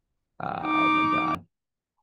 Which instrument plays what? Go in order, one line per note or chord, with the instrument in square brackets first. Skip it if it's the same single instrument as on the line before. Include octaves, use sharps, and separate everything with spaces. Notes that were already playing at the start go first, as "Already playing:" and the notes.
[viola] D#4 D6